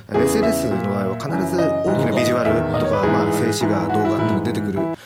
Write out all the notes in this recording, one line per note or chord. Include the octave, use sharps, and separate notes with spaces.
E2 C#3 E3 G#4
E5
A#2
F#2 C#3 E3
D#5
G#2 E3
D#5
E2 D#3 E5
D#5
C#5
B4
G#2 E3 G#4
G#2 E3
F#4
E4
G#2 E3 E4
E3 E4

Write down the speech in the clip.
あの SNS の場合は必ず大きなビジュアルとか、まあ、静止画、動画っていうのが出てくる